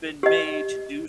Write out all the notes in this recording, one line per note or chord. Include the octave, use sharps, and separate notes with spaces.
G4 D#5